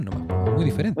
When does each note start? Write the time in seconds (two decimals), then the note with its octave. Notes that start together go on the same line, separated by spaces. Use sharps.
0.12 E2
0.29 F#2
0.46 A2
0.62 G2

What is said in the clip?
nomás, es muy diferente.